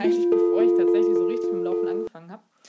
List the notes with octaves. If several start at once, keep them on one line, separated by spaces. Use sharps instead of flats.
F4
A4
F4
A4
A4
F4
A4